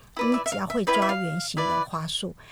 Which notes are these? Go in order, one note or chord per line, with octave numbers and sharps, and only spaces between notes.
E4 B4 D5
E5
E5
F5
E5
E4 B4 D5 G5
F5
E5
F5
E4 B4 D5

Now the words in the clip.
你只要会抓圆形的花束，